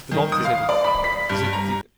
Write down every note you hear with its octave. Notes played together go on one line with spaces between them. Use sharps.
D#3
D#6
F5
D5
B5
B6
G2
A#5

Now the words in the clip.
ist verdammt das, hätte, wichtig. das, hätte, ich-